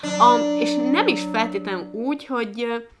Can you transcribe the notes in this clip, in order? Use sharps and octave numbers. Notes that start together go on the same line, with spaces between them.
F#3 D4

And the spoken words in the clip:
A, és nem is feltétlenül úgy, hogy,